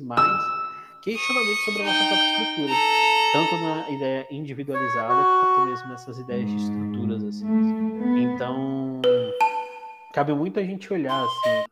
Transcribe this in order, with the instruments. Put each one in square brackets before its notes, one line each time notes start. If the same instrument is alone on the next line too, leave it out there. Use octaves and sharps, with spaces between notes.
[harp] E6
[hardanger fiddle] C#6 D#6
D#4 G5
A4 A#5
[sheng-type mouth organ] C#5
F#4
[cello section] G#2
A3
B3
[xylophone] B4
A5
[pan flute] C6
D#5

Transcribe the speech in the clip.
mais questionamento sobre a nossa própria estrutura, tanto na ideia individualizada quanto mesmo nessas ideias de estruturas, assim. Então, cabe muito a gente olhar assim